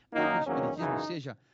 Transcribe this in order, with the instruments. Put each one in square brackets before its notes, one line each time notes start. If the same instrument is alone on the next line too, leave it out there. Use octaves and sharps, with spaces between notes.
[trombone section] F#2 D#3 A#3 D#4
E2 D#3 F#3 A#3 C#4
F#2 C#3 E3 D#4